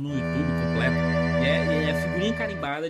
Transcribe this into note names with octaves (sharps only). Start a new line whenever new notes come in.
E2 D5